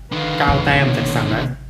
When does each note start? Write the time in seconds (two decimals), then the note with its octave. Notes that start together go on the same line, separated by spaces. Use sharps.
0.12 D3 D#3 B4 F5
0.48 A#1 F2 B2 G#3
0.82 C3 A#3 B3 C#5